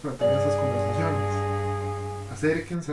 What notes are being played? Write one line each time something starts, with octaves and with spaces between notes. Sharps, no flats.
G2 G#4 D5